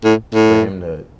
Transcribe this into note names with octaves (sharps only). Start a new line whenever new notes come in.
A2
A2